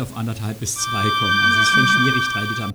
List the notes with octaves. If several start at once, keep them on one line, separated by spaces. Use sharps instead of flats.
D6 G6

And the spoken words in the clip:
auf anderthalb bis zwei kommen. Also es ist schon schwierig, drei Liter am